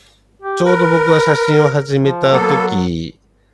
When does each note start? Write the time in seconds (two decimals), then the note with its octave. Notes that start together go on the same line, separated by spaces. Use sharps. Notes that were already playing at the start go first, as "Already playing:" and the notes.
0.42 G4
0.65 A#4 B4
1.99 F3
2.32 F#3 A#3 B3 A4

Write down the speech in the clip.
ちょうど僕は写真を始めた時